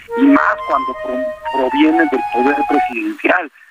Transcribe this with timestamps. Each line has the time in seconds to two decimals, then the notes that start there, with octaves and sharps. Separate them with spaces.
0.09 A#4
0.26 D#5
0.58 C6
0.95 D#5
1.43 A#5
1.68 A5
1.90 F#5
2.14 G#5
2.68 F#5